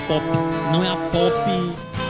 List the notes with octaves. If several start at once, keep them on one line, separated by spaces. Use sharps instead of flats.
E3
A#3